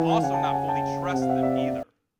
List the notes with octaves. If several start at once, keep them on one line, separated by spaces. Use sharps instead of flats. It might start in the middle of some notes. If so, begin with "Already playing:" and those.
Already playing: E3 F#5 G#5
F5 G5
C#3 F#5 G#5
G5 A5
F#5 G#5
F#5 G#5
G5 A5
C3 F#5
F5
E5 F#5
D5 E5
D5 E5